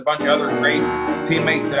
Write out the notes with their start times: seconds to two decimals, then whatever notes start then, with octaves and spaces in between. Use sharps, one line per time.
0.19 D3 G#3 B3 D4
0.48 B2 A#3 D#4 F#4
0.77 D#2 D#3 F#3
1.06 D#3 A#3 D4 F#4
1.35 A#2 G#3 D4
1.64 D#3